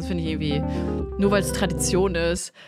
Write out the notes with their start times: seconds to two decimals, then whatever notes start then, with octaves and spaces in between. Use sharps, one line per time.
0.01 D#2 C4
0.26 D#3 G3
0.50 D#2 C4
0.63 D4
0.75 D#3 G3 F4
0.88 G#4
0.99 C2 G4
1.12 G4
1.20 C5
1.24 C3 D#3 B3 B4
1.37 C5
1.49 C2 B4
1.74 C3 D#3 B3
1.98 C2